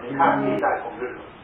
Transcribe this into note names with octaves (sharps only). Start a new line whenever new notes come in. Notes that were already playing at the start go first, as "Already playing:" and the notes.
C#3
G#3 F#5
D#4